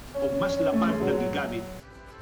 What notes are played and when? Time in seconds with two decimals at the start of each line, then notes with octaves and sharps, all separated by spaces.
0.14 C#4
0.43 C#4
0.58 C#4
0.73 A3
0.87 G#3
1.01 F#3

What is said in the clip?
o mas lapad na gigamit